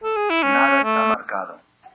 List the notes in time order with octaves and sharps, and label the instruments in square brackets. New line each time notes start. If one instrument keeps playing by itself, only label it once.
[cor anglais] A4
G#4
E4
C#4
A3